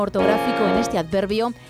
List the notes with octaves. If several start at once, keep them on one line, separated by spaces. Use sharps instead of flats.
F#2 C#3 F3 A#3 C#4
F#2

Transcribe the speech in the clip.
ortográfico en este adverbio